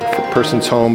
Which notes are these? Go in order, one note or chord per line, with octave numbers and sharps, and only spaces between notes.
A#3
C4
G3
D#3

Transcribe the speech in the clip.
person's home.